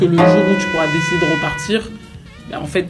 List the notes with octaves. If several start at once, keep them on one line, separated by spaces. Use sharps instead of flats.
F3 F#3 G#3 D#4 B4 C#5 D#5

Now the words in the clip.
que le jour où tu pourras décider de repartir, en fait